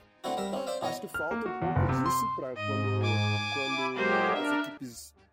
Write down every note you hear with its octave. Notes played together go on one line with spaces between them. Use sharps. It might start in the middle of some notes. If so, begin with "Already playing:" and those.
D3 A3 C4 E4 F#4
G3 A#4 E5
C4 C#4
C5 D5 E5 F5
B2 E3 C#5 D#5 A#5
F6
A#3
F#4
E2
F#1
C3
C6
G#2 D#5
G#5 D6
E4
F#3 G#3 A#3 G4 C5
D4 A#4 E5